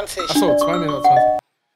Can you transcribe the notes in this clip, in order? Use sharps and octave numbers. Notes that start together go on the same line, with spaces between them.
E6
D4
D5
C#6
E6
C#6
F#5
D#5